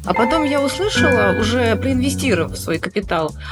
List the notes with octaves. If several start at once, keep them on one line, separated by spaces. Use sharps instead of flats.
C5 A5 C7
F#2 B3 B4 F#6 G#6 D7